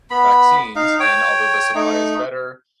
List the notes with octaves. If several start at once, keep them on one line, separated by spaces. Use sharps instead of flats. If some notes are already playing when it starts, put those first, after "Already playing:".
B3 B5
D#4 F5
C#5 G5
A3 D#4